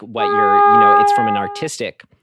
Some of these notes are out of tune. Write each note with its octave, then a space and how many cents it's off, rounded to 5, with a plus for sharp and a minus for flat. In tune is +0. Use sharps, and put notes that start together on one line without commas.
G#4 -35